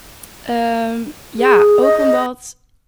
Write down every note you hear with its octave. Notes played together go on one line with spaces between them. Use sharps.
G#4
D#5